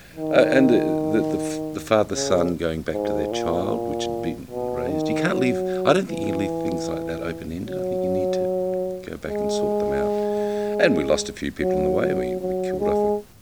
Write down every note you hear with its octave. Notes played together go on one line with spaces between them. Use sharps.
D#3
C#3
G#2
A#2
B2
D#3
F#3
E3
F#3
G#3
F#3
F#3
F#3
G#3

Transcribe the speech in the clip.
Uh, and the, the, the, f- the father son going back to their child, which had been raised. You can't leave, I don't think you can leave things like that open ended. I think you need to go back and sort them out. And we lost a few people on the way. We, we killed off a